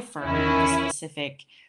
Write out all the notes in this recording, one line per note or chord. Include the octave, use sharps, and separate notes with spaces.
E2 D#3 C#4 E4